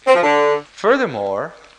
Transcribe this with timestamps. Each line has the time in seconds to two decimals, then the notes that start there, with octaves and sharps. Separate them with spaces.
0.06 C4
0.14 F3
0.22 D3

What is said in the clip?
Furthermore,